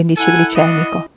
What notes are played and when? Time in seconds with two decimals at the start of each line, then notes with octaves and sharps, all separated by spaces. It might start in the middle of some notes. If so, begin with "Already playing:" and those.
0.17 E4 A4 F#5 G#5
0.56 B3 D4 F#4 D#5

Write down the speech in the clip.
indice glicemico.